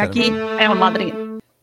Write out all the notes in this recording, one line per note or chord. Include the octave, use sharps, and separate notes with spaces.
A3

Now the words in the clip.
aquí en Madrid.